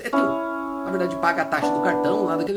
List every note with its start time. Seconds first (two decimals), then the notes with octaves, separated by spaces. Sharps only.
0.13 C#4 E4
1.62 B3 D4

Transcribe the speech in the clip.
é teu. Na verdade, paga a taxa do cartão lá daquele